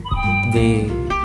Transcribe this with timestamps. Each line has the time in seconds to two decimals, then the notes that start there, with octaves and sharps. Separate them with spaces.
0.04 B5
0.09 D#6
0.15 G5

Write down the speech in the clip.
de